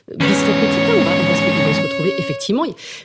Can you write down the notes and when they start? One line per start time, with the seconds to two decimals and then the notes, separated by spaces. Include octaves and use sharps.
0.20 E2 G#2 C#4 B4 C#5